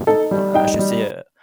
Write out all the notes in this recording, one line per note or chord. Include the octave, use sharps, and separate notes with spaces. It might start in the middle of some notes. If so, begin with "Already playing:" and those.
D#4 A4
G3
D#4 G5
G3